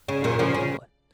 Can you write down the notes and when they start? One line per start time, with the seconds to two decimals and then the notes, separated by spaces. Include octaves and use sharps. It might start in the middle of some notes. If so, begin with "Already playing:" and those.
0.08 C#3
0.24 A#2 D#3
0.39 C#3 F3
0.54 C#3